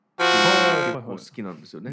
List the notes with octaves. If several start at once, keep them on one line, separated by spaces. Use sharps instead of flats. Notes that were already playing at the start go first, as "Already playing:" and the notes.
F3 F#4